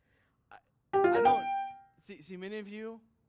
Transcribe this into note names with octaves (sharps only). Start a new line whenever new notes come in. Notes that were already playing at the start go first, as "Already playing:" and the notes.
G4
F4
A#4
G5